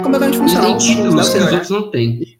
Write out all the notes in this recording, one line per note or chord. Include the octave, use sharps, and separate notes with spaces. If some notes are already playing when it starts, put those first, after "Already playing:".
Already playing: F#3 F#5
A#3
A#3
A#3 A5
A#3 F#5
A#2
A#2 D#5
F#3
A#2
C5
A#2 C#5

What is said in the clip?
completamente E funcional. tem tipo, dá títulos que os outros não têm.